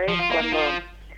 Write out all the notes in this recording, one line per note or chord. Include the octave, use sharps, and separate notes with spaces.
F3
F4
A#3
A#3
F3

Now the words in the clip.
vez cuando